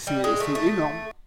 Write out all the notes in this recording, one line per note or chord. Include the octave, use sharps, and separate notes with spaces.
G3
G#3
A3
A3